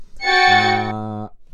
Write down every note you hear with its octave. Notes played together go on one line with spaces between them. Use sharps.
F#4 G5 A6 C#7